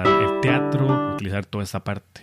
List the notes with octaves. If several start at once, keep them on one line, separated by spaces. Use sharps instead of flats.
G3 E4 E5
D3
D4